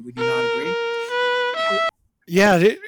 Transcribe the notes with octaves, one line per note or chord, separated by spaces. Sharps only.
A#4
A#4
B4
E5